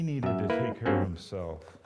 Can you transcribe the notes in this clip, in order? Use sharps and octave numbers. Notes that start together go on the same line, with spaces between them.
F#2 E5
A#3 E4 B4
G2 F#3 A#3 C4 C#4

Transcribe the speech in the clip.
needed to take care of himself.